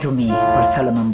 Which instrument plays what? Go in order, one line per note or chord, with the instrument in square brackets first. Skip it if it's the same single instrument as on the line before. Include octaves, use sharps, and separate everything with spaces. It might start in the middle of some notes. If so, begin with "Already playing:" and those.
[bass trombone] A2 [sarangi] F4